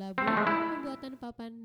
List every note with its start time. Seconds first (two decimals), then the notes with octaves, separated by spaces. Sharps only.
0.18 C4
0.28 A3
0.37 G#3
0.47 E4